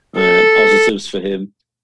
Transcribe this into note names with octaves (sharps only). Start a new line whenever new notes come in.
A4